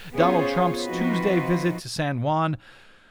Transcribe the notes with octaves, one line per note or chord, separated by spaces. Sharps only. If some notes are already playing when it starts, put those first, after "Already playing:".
B3 C#4 F4 G#4 C5 C#5
F3 C4 D#4 F4 F#4 B4